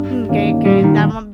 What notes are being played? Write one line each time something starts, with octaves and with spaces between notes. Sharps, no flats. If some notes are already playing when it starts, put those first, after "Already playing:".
Already playing: G2
D#3 A#3 C#4
A#2 G3
D#3